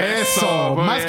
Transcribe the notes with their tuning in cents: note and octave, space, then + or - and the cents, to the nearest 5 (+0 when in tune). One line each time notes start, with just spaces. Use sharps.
C5 +0 F#5 +30